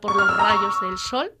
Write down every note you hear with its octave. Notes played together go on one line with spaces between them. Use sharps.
C#6
F6
E6
A#5
C#6